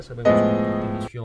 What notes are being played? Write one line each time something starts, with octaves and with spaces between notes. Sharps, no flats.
A2 F3 G#3 B3 D#5